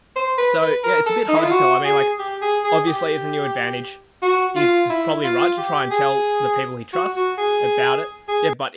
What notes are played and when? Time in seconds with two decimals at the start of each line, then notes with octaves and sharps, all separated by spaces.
0.16 C5
0.38 B4
0.62 B4
0.84 A#4
1.06 A4
1.28 D#4
1.36 E4
1.44 F4
1.51 F#4
1.85 G#4
2.19 G4
2.42 G#4
2.64 G#4
2.87 G4
4.22 F#4
4.56 F4
4.90 E4
5.24 F4
5.58 G4
5.91 G#4
6.93 F#4
7.16 F#4
7.38 G#4
8.28 G#4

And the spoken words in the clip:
So yeah, it's a bit hard to tell. I mean, like obviously it's a new advantage. He's probably right to try and tell the people he trusts about it. Yeah, but